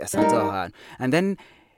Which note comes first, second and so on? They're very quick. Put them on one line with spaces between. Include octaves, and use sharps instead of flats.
G3 D#4 A#4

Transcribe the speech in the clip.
asanze aho hantu and then